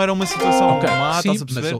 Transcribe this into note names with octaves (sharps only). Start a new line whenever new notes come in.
F4
G4
C4 F4 A#4
C5 F5